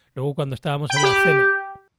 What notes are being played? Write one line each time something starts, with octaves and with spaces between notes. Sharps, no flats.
G5
B5
G4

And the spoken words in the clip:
Luego cuando estábamos en la cena,